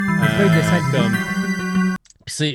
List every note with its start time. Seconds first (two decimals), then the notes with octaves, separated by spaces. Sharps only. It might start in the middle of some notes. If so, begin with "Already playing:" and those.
Already playing: G3 A6 C7
0.08 E3
0.22 E3 G6 B6
0.37 E3
0.52 E3 A6 C7
0.68 E3
0.84 E3
0.99 G3
1.13 F#3 G6 B6
1.28 F#3
1.43 F#3
1.59 F#3
1.75 F#3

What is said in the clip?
On dirait un dessin animé. comme... Puis c'est.